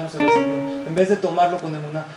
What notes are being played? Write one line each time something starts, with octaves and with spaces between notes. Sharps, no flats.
D4
A#4
C#4